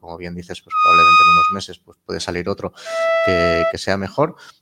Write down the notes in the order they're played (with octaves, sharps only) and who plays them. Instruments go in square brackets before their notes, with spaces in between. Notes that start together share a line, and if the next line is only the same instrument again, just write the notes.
[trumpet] D#6
[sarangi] E5